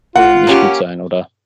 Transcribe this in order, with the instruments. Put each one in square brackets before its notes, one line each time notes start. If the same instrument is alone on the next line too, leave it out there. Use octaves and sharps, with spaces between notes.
[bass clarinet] F4 [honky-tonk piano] F#5
[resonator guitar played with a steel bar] A#3 C#4 G4